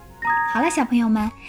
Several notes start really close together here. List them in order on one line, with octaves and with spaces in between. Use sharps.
A#6 A#5 D#6 G#6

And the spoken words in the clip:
好了，小朋友们，